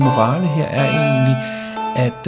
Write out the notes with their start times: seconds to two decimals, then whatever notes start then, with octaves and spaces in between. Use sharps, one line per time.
0.01 D4 F#4 C5
0.78 A3
0.94 G5
1.76 A4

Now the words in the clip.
morale her er egentlig, at